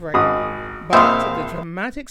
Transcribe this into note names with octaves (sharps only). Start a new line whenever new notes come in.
G#1 D#6
A#1 C4 F4 E5 D#6